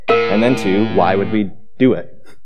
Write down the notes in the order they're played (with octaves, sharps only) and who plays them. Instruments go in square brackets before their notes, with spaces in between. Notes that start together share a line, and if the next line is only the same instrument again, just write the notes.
[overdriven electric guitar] A2 [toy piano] A#4 F5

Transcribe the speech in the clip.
And then, two, why would we do it?